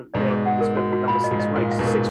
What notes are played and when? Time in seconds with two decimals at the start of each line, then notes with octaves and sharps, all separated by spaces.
0.14 G#2 B2 D5
0.29 G#4
0.46 F#5
0.61 A#4
0.77 F#4
0.93 F#4
1.08 A#2 B5
1.24 D#5
1.31 G#2
1.40 D#5
1.56 A#2 F5
1.71 F5
1.79 G#2 B2
1.87 A#4